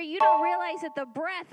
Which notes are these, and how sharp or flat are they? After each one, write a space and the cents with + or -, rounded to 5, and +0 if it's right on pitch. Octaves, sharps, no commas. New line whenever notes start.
D#5 +0 A5 +0 C#6 +0